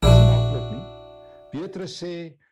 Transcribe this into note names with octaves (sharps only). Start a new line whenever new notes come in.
A#1 D4 E4 F#4